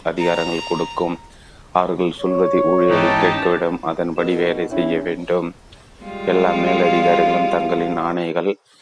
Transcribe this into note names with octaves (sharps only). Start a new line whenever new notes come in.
A#5
C#5
G#2 E3 C#4 D#4 G4 A5
B2 D#4 F#4 A#4 E7
C#4 D4 E4 C#5
G3 G#3 F4